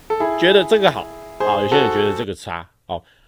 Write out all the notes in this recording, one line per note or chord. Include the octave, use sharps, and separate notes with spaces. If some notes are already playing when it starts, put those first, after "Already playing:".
A4
E4 G#4
G#4 C5
F#4 A4